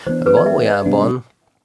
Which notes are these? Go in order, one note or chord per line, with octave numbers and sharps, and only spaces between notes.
E3 G3 B3 D4 C5
B4
D5
E5
D5
C3 G3 B3 D4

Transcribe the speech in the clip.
valójában